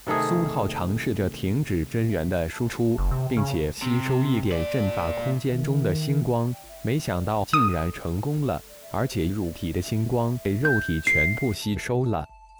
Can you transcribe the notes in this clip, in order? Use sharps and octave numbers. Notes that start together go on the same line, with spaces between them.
C3 D#3 A3 G#4
F#1
C3
C#3
C3
A#2 D5
D#3
D#6
G6
C7